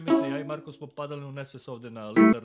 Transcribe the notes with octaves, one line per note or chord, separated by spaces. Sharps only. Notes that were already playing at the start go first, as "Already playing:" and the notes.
C#4 E4
G3 A3 E4 B6